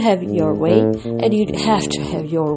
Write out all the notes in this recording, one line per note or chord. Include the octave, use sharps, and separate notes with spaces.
G#2
A2
A#2
D2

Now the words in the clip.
have your way and you have to have your